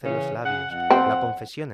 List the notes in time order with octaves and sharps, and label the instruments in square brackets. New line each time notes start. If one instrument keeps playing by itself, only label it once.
[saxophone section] C#3 E3 C#4
C#3 F#5
F2 F#5
[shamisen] C4